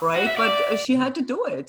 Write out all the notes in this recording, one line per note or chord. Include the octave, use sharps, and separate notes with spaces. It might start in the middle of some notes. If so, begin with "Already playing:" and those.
F#4
E5
D5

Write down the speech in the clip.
Right? But uh, she had to do it.